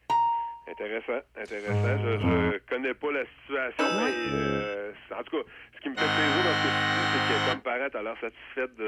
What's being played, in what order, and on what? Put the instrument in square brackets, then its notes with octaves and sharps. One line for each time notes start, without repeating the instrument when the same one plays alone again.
[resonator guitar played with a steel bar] A#5
[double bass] G#2
F2
[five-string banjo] C#4 D#4 B4 [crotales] E6 G6 E7
[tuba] C#2
[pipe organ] G#2 D#3 C4 F#5 C6 A#6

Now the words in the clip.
Intéressant, intéressant. Je, je connais pas la situation, mais euh, en tout cas, ce qui me fait plaisir dans ce que tu dis, c'est que comme parent, tu as l'air satisfaite de,